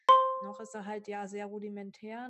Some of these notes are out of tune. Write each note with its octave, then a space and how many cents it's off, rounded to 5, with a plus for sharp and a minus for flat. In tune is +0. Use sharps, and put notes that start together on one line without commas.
C5 +0 C6 +0